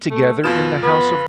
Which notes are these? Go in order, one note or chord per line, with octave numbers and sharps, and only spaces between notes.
A3
F2 B2 F4 E7
B3 B4